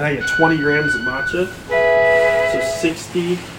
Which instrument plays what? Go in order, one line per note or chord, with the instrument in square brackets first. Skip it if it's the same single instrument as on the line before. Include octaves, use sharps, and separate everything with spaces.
[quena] F#6
[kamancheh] G#4 E5 [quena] B4